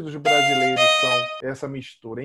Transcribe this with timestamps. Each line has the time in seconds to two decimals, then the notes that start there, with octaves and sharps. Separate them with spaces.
0.26 F5
0.77 D#5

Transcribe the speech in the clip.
dos brasileiros são essa mistura.